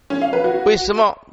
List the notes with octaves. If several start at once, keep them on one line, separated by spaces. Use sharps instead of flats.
C#4
F5
B4
F#4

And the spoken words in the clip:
为什么？